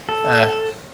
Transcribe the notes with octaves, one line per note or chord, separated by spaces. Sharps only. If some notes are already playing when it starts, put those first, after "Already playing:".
A4